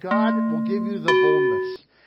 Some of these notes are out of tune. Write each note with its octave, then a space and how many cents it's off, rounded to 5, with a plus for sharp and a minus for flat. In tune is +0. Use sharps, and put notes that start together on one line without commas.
A3 +35
F#4 +15